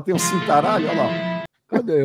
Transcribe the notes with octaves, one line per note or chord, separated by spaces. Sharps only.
F3
G#3 F4
A3
B3
A3
G#3 E4
F3